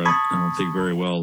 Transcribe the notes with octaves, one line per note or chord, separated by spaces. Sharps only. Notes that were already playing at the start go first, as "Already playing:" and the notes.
A5 B5 C#6 D#6 G#6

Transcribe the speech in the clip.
I don't think very well.